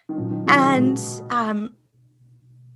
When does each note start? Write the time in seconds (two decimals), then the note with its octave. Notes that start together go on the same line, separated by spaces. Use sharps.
0.09 D#3
0.17 A#2 F3 F#3 C#4
0.31 D#3
0.46 B2 D#3 F#3 C#4 F4 G#4
0.61 C#3
0.76 A#2 G#3 C#4 F#4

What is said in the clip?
And um